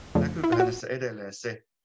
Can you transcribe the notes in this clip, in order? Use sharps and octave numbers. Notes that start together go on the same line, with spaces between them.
F2 C#3 F3 A3 D4
E4
F4
F#4